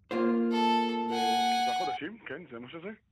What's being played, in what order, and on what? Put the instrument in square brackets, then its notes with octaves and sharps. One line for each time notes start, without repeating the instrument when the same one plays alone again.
[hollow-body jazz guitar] A#3 F4 C5
[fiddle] A4
F#5 G#5